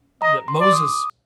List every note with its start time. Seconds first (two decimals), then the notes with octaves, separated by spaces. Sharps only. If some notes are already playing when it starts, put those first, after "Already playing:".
0.22 D#5 A#5
0.48 C6
0.60 D5
0.67 D6
0.73 D#6